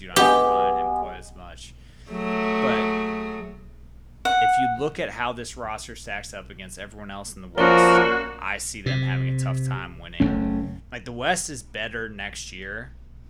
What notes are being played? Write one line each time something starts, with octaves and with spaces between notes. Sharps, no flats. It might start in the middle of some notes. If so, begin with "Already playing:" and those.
G#3 B3 G4 B4 E6
F#3 A3 G#4
F#5
F3 A#3 C#4 F#4 A#4 D5 G7
C3
F#1 A3 C#4